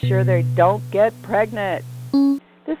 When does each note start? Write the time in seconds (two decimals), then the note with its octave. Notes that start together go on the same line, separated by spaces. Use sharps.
0.03 B2
2.14 C#4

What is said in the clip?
sure they don't get pregnant. This